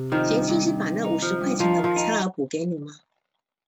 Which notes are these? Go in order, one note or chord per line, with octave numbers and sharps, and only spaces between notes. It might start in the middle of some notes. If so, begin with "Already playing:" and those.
Already playing: C3
D#3 F3
G2
G2
G2
G2
D#4
F3
G2
F3 D#4
D#3
F3
D#4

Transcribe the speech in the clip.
结清是把那五十块钱的差额补给你吗？